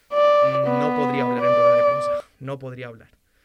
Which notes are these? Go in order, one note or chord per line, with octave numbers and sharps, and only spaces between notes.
D5
B3
D5